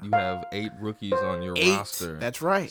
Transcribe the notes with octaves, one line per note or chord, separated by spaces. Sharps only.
F5
C5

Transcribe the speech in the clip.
you have eight rookies on your Eight. roster. That's right.